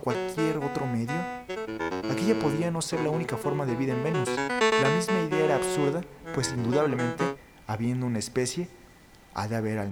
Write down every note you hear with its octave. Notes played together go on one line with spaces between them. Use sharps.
A3
F#3
A3
B3
B3
F#3
A3
A2
E2
F#2
A2
C#3
B2
C#3
B2
A3
F#3
E3
A3
A3
F#3
B2
C#3
B3
A3
A3
A3
A3
F#3
E3
E2
F#2
F#3
E3
C#3
E3
C#3